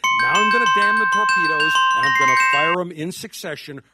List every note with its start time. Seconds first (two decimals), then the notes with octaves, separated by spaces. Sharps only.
0.04 C6 C#7
0.20 G6
0.35 C6 E7
0.51 G6
0.66 C6
0.82 G6
0.97 G6
1.13 C6
1.29 G6 E7
1.45 G6
1.60 G6 F7
1.75 C6
1.91 C6
2.03 C6 A#6
2.15 C7
2.21 C6
2.28 C#7
2.37 G6 E7
2.53 G6 F7